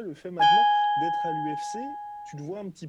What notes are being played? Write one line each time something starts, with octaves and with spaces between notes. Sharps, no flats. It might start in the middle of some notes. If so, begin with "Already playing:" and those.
G#5 G#6 G7